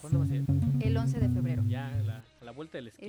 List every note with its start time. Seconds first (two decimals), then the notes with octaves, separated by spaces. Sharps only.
0.12 F#2 C#3 C#4
0.30 C#3
0.48 F#2 C#3 C#4
0.62 C#3 A#3
0.74 B3
0.85 F#2 C3 C4
1.03 C#3
1.17 A#3
1.21 F#2 B2 B3
1.39 C#3
1.57 G#2
1.94 G#2